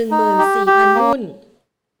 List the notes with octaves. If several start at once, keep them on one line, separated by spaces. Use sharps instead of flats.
D#4
G4
G4
A#3